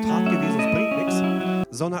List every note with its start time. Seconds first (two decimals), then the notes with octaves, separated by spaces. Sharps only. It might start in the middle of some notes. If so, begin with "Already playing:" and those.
Already playing: A3
0.09 F#3
0.26 C#4 E5
0.43 A3
0.59 E4 D#5
0.75 E4
0.91 C#4
1.08 F#3
1.24 E4
1.40 F#3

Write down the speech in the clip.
Tat gewesen es bringt nichts, sondern